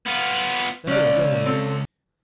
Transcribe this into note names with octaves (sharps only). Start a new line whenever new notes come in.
B3 F4
C#2 C#4 D5
C4 A4